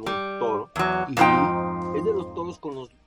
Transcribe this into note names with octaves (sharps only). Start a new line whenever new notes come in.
G3
E2 F#3
F2 G#2 F3 D#4 G5